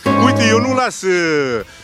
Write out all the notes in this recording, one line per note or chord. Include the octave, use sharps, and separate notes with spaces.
G#2 C#4 C#5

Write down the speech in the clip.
Uite, eu nu las uh,